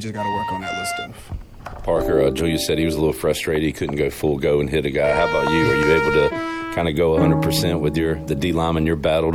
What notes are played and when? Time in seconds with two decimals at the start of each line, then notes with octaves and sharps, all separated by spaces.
0.17 A#5
0.62 F5
1.96 C#4 E4 G4 D5
5.05 A#4
6.31 E4
7.17 D#3 C#4